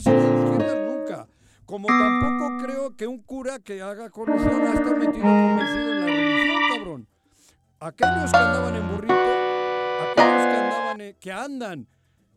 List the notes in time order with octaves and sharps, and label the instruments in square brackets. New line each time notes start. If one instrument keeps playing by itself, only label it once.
[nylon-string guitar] A#2 D3 A#3 C4
D#4 C#5
[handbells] B3 D6 D#6 A#6 C7 D7
[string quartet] A#3 [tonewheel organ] D4 D#4
[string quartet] G#3 A#4
[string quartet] D4 [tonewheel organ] G#6
[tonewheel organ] A#5 B5 D6
[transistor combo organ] F2 [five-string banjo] F#5
[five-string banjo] D4 C#5 F5
[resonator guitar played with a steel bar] F#4 [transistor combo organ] B4 D5 F#5
[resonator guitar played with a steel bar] B3 F4 [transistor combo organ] C5 G#5 [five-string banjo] D5 D#5 A#5